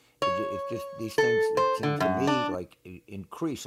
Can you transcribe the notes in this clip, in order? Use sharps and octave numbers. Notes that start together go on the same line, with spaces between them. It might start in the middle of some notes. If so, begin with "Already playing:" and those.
C#5
A4
C5
D3
F#2
D4